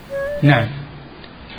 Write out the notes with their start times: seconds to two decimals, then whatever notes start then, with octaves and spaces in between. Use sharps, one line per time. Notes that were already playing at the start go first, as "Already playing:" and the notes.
0.10 C#5
0.27 D5
0.43 D5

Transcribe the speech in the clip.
نعم.